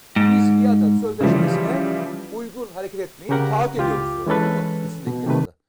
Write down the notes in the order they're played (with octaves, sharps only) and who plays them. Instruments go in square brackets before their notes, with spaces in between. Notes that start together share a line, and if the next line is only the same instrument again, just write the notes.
[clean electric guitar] G#2
[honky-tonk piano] C#3 E3 F3 G3
[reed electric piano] C#3 C#4 G4 A#4 F#5
C#2 F4 G4 D6
E3 G#3 C#4 A4 B4
B2
C3 D#3 A3 B4